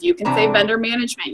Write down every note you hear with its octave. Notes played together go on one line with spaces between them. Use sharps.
C3 E3 C4 D4 A#5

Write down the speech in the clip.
You can say vendor management.